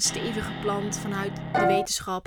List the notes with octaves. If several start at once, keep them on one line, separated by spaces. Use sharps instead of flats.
C3 E3 G#3
F4 D5 F#5